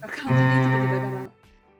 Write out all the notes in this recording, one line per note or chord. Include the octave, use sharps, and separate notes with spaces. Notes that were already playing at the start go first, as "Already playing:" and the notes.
C3